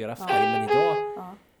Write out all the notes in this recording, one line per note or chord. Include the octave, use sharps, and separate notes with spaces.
G4
G#4